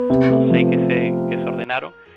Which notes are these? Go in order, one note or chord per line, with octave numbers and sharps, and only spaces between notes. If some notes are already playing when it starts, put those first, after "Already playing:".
Already playing: B3
C3
A3
F3